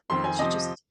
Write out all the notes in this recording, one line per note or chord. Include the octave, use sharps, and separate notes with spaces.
F2 D#3 C4 C6
G#5
C3 F3 C4 D#5